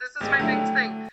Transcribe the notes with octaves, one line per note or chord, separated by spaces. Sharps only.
G#1 G#3 G4
D3 F#3 A3 E4 G5